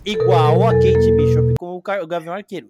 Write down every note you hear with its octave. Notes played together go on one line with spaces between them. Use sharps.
A4
B2 A#4
F#3 A#4
E2 A4
A#3 A4
B2